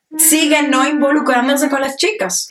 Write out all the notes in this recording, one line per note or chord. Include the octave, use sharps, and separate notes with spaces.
D#4
E4
D#4
D4
C4
C4
C#4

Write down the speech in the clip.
sigue no involucrándose con las chicas.